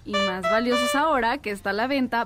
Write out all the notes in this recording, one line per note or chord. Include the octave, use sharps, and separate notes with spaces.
D5
E5
D5